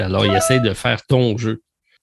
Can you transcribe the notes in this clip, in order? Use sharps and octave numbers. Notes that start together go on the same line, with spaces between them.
C5
E5
F#5
E5